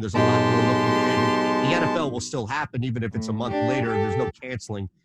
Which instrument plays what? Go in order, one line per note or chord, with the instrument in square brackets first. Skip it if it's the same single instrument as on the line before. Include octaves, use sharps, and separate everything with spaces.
[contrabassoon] B1 [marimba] G2 A#2 D#5 [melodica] G#3 A5 [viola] G4 C6
[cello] A2
D4 G4
G4 A4